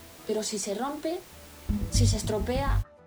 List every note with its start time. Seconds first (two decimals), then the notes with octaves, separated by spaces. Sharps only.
1.69 G#3
1.81 E3
1.94 G1
2.13 G#2
2.24 A1
2.40 E2
2.55 F1
2.67 G1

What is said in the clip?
pero si se rompe, si se estropea,